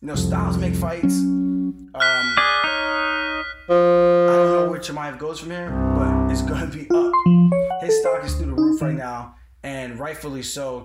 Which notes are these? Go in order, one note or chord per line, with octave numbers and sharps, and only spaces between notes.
C2 F2
F#3 C#4
F6 F#6 B6
G#4 D5 D6
D#4 C#5
F3
C2 G2
F4
C6
F3
C#5
F#5
A4
C5
D2
D#4
D#3